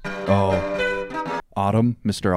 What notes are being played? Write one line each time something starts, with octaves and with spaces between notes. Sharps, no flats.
G2 F#3
D4 G4 D5
G2 F#3 D4
F#3 B4
B3 D#4
E2 A#3 G#4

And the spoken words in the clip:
Oh, Autumn, Mr.